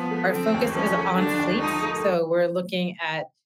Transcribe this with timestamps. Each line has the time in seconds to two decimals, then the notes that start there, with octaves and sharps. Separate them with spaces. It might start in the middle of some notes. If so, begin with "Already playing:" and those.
Already playing: F3 B3
0.11 A3
0.33 D3 C4
0.54 D#2
0.75 F3 C#4
0.97 A3
1.18 D3 D4
1.39 D#2
1.61 F3 D#4
1.82 A3